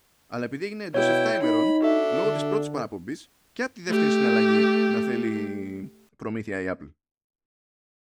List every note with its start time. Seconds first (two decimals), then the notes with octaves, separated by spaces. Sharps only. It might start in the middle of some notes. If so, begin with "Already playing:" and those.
0.94 B2 E4 C#5 G5
1.42 D#4 B5
1.82 D4 F#4 A4 E5
2.24 D3
3.89 A3 G4